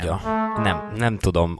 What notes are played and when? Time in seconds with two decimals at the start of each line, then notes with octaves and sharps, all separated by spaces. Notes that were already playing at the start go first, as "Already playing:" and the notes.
0.24 A3
0.54 G#3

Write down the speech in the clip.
nem. Nem, nem tudom.